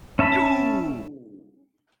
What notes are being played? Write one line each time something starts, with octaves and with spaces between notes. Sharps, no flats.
C#4 E5 A5 B5